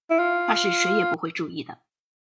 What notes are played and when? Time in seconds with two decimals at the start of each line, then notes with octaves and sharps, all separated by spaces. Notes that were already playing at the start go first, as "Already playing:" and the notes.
0.10 E4
0.19 F4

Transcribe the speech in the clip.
怕是谁也不会注意的。